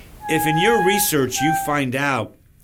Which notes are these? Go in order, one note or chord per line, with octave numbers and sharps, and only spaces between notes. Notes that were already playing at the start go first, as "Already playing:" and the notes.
G#5
G5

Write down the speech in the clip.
If in your research you find out